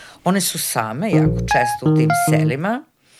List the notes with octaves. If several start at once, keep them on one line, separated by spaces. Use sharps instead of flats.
D#3
A#1
G#5
D#3
F5
D#3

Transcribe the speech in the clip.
One su same, jako često u tim selima,